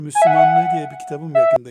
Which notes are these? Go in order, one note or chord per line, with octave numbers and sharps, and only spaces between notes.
G#5
E5
F#5
E5